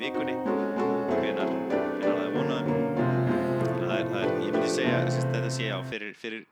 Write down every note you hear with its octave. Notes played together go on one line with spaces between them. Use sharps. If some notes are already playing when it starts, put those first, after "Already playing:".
Already playing: C4 D#4 F#4
C4 D#4 F#4
G#3 C#4 F#4 A4
G#3 C#4 F#4 A4
F#3 A3 C4 E4 G#4
F#3 A3 C4 E4 G#4
A3 D4 G4 B4 D5
A3 D4 G4 B4 D5
D3 F#3 A#3 C#4
D3 F#3 A#3 C#4
C3 F3 G#3 C4 F4
C3 F3 G#3 C4 F4
A2 F3 A3
A2 F3 A3
F3 A3 D4 G4 B4
F3 A3 D4 G4 B4
C3 E3 A3 C4 F4